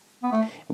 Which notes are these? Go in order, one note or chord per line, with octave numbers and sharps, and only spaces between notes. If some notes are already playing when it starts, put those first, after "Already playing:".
B3
A3